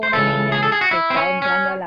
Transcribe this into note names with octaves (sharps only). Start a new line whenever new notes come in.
C5
C#2 C#3 E3 A4
G#4
A4
G#4
F#4
E4
C4
C#4
C#4